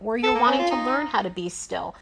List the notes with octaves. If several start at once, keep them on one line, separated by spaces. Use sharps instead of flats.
A4
A#3
C#4
F4
D#4